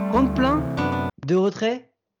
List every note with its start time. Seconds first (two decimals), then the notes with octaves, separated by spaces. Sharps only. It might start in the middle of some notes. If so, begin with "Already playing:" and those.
Already playing: G3 A3 C4 D4
0.15 D2
0.35 E3
0.56 C3
0.77 F#2 B3 D4
0.92 D4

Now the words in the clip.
Compte plein De retrait